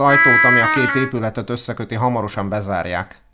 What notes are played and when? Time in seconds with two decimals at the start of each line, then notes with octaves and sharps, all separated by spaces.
0.09 E4
0.62 D#4
0.76 D4
0.89 C#4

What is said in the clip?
ajtót, ami a két épületet összeköti, hamarosan bezárják.